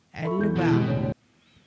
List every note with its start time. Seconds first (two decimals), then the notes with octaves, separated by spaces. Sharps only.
0.23 A4 E5 B5 C#6
0.38 E2 E3 G6
0.56 B2 E4
0.72 A2 C3 G#3
0.88 E1 A2 D3 C#5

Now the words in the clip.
elleve